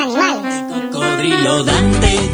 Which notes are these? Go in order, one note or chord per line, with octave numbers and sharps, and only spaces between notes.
C#4
C4
B3
F4
F#4